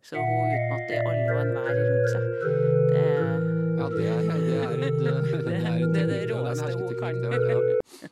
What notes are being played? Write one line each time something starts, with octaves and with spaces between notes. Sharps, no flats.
A#2 E5 F#5
D#5 F5
A#2 D5 E5
A#4 C5
A#2 B4 C#5
A#4 C5
C3 D#3 A4 B4
A2 E3 A#4
A2 E3 A4
A4
C3 D#3 A4
A#4
A2 E3
A#4
B2
B2
A4 B4